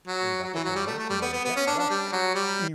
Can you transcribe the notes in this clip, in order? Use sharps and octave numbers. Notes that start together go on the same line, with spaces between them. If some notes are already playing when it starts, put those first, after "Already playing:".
F#3
F#3
E3
F#3
G3
A3
A3
G3
B3
B3
B3
C#4
D4
D4
G3
F#3
G3